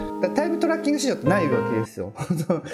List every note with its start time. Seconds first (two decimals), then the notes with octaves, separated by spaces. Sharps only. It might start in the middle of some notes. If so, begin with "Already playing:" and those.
Already playing: G#3 D#4 G#4 A#4
1.26 A#2 G#3 C4 C5
1.52 A#4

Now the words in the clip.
だタイムトラッキング市場ってないわけですよ。